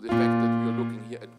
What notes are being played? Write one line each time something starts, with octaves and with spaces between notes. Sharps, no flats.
A#2 F4